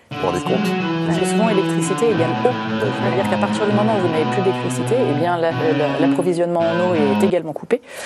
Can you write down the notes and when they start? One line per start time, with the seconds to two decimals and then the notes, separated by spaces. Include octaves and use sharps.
0.12 D3
0.46 F#3
0.55 G#3
0.63 F#3
0.80 E3
1.14 F#3
1.42 F#3
1.48 E3
1.82 D3
2.10 A2
2.17 B2
2.34 A2
2.51 A2
2.68 A2
2.85 B2
2.92 A2
3.00 B2
3.19 G#2
3.46 G#2
3.53 A2
3.70 B2
3.87 A2
4.04 B2
4.12 A2
4.18 B2
5.51 B2
5.58 C#3
6.60 A2
6.95 G#2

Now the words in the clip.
Vous vous rendez compte parce que souvent, électricité égale eau. C'est-à-dire qu'à partir du moment où vous n'avez plus d'électricité, eh bien, l'approvisionnement en eau est également coupé,